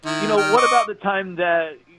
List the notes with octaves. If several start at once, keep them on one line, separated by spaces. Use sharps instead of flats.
D#3 E4
D#3 G5 F6
D#5 C#6 D6